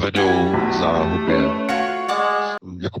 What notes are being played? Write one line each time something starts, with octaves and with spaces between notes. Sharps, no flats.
G3 E4 F#4 G#5
B1 A3
A3 G4
C#4 B4
F4 F#4 C#5 C#7
G#3 D5 F#5 D6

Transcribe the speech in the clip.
vedou k záhubě jako